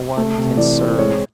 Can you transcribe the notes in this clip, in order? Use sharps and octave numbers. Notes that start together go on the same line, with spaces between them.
A3
C3
E3 D5
C4
G#3 C#5